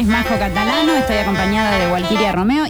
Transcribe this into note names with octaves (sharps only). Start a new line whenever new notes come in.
A3
C4
G4
D4
E4
C4
A3
A3
A3
A3
C4
E4
D4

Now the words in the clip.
es Majo Catalano, estoy acompañada de Walquiria Romeo